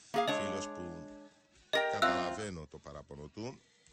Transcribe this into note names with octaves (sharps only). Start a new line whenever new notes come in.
A#3 G#4 F5
G#3 D4 C#5 D#5
G4 A#4 D#5 G5 A#6
F#2 C4 F4 E5 E6 F#6